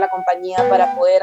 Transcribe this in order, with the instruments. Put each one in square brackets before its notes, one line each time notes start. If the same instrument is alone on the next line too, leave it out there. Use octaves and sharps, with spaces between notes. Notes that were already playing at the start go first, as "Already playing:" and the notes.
Already playing: [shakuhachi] F#5
[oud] B3 [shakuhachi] G5
[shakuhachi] G5